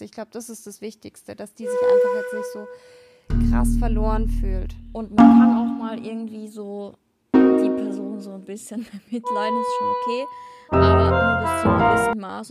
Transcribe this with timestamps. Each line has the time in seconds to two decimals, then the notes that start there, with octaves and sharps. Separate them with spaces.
1.62 B4
3.30 D#1
5.18 A#3 C#4
7.34 C4 D#4 F#4 A#4 D#5
9.26 B4
10.72 F1 C3 D#4 E6
11.11 C5 F5
11.44 E4
11.65 A1 F3
11.79 A#4 F5